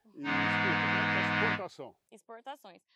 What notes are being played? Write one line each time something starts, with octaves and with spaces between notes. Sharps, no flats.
G#2 E3 G#3 B3 D#4